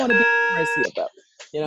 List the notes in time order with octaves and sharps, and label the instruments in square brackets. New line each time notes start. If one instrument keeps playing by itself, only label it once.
[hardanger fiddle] A#4 [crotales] G#6 E7